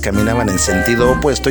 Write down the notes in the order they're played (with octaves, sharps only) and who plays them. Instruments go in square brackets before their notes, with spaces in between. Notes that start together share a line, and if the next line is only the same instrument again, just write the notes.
[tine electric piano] A#2 C4 [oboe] F4
[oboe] A5
D#5
[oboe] G4 [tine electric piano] C5 D#5 F#5
[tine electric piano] G1 E3 A#3 [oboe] C5